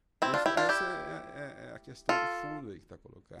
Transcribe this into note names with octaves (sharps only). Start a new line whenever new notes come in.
C4 E4
D4 F4
E4 G4
D4 F4
E4 G4
F4 A4